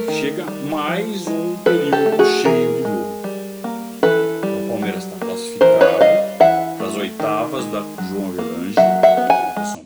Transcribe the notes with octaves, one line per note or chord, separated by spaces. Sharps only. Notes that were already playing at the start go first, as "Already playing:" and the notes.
Already playing: A3 A#4
D#3
G3
F3
G#3
F3 A4 B4
G4 A4
A3
A4
F#4 G#4
E3 G#4 A#4
G#3
G3
A#3
E3 A4 B4
G3
F#3
A#3
E3 A#4 C5
B4 C#5
G3 D#5 F5
E3 E5 F#5
A3
D#3
G#3
F#3
A#3
F#3 E5 F#5
E5 F#5
B3
F#5 G#5
G#3